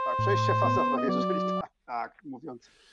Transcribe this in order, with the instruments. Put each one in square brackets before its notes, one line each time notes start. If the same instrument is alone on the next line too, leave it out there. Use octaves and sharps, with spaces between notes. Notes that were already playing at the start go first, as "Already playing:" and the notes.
Already playing: [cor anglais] C5
[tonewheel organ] A2
B3
[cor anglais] D#5
[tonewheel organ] F#3 [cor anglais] D5